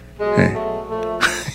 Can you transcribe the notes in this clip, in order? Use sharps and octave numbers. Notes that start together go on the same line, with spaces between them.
B2 F#3 G#3
A3
A#2 F3 A3